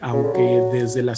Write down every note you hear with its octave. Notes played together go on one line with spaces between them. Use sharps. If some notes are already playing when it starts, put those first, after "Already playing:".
C#3
D3
F#3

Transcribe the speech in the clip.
aunque desde la